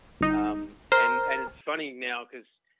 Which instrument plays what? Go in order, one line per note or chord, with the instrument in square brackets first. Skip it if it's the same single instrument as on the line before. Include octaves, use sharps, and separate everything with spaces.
[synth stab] G1 D#4
[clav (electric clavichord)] A#4 [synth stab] C5